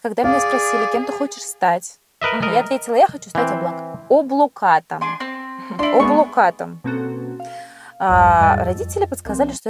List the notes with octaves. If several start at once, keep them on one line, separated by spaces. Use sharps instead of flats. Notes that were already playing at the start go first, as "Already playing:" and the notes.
G#4 D5 F5
A#4 B4 D#5 E5
A#4 D#5
E3 C4
D4 G#5 C6
C4
D4 E4 C6
G#3 B3 C#6
B2 A#3 C4 C#4 F#4 A4
F5
A#1 E2 G2 G3
E2 G#2 G3 D#5 E6 A6
F2
C2 A#2 F3 C4